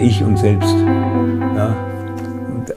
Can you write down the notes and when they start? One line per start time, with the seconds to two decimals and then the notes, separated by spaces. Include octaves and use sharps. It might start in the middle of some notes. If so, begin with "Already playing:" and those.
Already playing: G2 F#4 G4
0.34 F#4
0.61 E4
0.87 C4
1.03 C4
1.14 B3
1.41 C4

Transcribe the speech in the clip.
Ich und Selbst. Ja, und